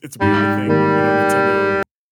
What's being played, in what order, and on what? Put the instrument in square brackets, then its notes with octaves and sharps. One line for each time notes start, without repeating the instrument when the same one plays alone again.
[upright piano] G#2 [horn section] G3
[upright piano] D#3 A#3 [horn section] G3